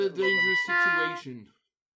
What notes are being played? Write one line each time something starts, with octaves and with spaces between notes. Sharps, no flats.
B5
F4